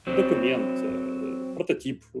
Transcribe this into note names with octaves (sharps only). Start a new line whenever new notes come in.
F#3 C4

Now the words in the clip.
Документ, э, прототип,